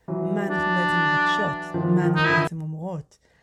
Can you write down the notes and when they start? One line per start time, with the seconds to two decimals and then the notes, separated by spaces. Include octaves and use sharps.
0.08 E3 F#3
0.49 D4
1.74 D#3 F3
2.02 D#3 F3
2.16 D#4
2.27 D3 E3 E4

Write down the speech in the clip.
מה אנחנו בעצם מבקשות, מה אנחנו בעצם אומרות,